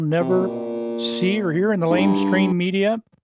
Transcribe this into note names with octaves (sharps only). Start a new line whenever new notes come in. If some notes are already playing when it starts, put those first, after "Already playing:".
C3
B2
A#2
G#2
G2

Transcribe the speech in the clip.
never see or hear in the lamestream media.